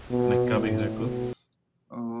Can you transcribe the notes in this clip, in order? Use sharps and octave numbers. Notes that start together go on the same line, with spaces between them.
B2
A2
B2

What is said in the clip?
meka, bych řekl.